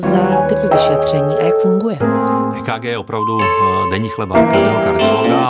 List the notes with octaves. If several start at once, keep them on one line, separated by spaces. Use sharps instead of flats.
D#2 G3 F4 B4 C#5
G#5
G#4 D#5 G5 E6
A4
A2 A3 A#3 C4 G#4 A#4
C6
A4 C#5
E3 A#3 E4 E5
G3 G4
A3 C4
A#2 C#4